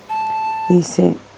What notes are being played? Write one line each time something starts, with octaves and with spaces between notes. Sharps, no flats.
A5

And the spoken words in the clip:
Dice,